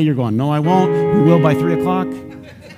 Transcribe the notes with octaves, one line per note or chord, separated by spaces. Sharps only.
D3 E3 C#4 G#4
C4 D#4